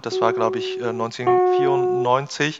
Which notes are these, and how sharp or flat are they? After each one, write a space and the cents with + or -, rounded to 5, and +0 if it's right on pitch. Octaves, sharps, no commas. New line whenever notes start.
F#4 +20
F#4 -25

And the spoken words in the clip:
Das war, glaube ich, 1994.